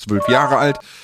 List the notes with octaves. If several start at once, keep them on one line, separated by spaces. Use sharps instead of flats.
D5 D#5 A5 C#6 F6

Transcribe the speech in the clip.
zwölf Jahre alt,